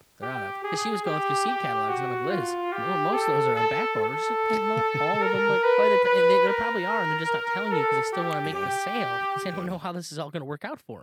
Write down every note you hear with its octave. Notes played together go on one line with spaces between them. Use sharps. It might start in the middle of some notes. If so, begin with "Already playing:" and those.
G4
G#4
G4
G4
F#4
F4
G4
A4
A4
A4
A#4
B4
B4
A#4
A4
G4
G4